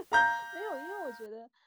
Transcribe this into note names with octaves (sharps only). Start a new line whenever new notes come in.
F5 A#5 G6